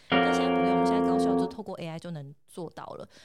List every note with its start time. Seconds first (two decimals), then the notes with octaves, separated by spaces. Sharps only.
0.12 F2 F#3 A#3 A#4